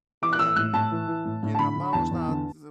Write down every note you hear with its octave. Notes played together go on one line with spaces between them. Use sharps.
E3 D6
F#6
E3 E6
A2 F#6
A2 A5
E3
E3
A2
A2
A5
D3 B5
D3
E2 A5
E2
D3